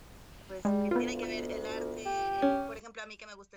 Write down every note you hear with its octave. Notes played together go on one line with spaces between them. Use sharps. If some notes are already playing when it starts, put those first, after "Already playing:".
G3 G#3
D2 B3 F4
G4
C#4